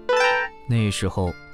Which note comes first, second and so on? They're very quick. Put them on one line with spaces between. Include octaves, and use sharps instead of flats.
B4 A4 A5 G5 A#5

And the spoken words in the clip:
那时候，